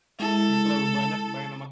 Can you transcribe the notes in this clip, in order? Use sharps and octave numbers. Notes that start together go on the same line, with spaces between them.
G#3 E4 A4